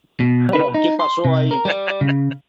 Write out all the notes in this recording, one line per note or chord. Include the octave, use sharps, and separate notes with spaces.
B2
B4
D#4
C6
C3
A#4
G3
C#3